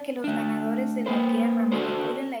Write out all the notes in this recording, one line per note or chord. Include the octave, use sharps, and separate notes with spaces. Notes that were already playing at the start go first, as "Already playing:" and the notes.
A3 D4
A#3 B4 C5
D4 F#4 A4 C5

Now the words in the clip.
que los ganadores de la guerra manipulen la